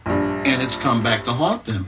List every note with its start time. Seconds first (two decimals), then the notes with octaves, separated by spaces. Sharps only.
0.06 A#1 G2